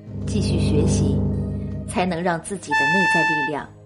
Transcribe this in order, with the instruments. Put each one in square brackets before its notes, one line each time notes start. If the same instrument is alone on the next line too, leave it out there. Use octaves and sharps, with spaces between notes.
[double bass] G1 C#2
[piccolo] A5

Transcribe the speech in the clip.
继续学习，才能让自己的内在力量